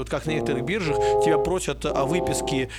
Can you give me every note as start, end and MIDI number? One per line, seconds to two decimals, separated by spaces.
0.25 0.67 38
0.25 0.67 46
0.85 1.48 48
0.85 1.48 68
1.86 2.63 43
1.86 2.63 48
1.86 2.63 53
1.86 2.63 66
1.86 2.63 67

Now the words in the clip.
вот как на некоторых биржах тебя просят о выписке